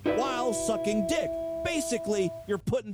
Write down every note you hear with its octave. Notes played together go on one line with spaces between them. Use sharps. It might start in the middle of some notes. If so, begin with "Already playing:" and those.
D#4 E4 F#4 B4 D5 E5